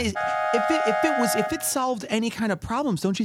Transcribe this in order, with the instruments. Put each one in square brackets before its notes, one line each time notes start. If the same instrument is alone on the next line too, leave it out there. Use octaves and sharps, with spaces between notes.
[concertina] D#5 F5 F#5 G#5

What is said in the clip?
it- if it if it was if it solved any kind of problems, don't you